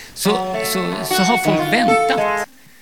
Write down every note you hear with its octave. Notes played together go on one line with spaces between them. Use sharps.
F#3
A3
F#2
F#4
D#3
F4
A4
G#3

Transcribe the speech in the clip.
så, så, så har folk väntat.